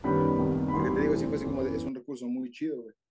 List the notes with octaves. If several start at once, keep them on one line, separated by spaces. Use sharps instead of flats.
F#2 D#3 G3 B3 B5
C2 C3 D#3
B5
E2 C3 E3 G3 C6
B2 A3 C4
F#2 E3 B3